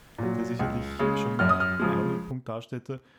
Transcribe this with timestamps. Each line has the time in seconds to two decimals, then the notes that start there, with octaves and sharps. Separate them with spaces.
0.18 A#2 F#3
0.59 C#2
0.99 C#3 G#3
1.39 F#2 F6
1.49 D#6
1.60 F6
1.80 C#3 F3 G#3